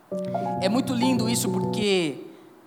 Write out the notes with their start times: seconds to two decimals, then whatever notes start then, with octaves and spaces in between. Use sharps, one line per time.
0.11 F#3 D5
0.26 B2
0.34 F5
0.41 F#3 G#5
0.57 B2
0.72 F#3
0.87 B2
1.02 F#3 A5
1.17 B2
1.32 B2
1.47 F#3
1.63 B2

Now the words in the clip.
É muito lindo isso porque